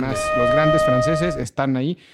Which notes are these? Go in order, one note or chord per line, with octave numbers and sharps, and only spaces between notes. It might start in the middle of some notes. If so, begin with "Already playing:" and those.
D#5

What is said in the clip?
grandes. Los grandes franceses están ahí.